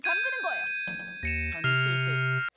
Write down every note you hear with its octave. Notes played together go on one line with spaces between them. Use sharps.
G6 G#6 D#7
D#2 A#6 C#7 E7
C3 F6 C7 F7